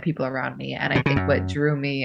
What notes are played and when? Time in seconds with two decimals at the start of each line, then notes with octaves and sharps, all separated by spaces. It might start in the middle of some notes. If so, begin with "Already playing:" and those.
0.95 B2
1.06 C#3
1.16 F#2